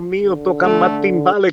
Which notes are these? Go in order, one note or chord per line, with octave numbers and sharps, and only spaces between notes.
D3
A3